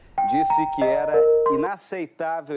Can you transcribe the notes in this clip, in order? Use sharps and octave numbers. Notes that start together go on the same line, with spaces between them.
G5
A#5
D#5
A#4
C6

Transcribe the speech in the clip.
disse que era inaceitável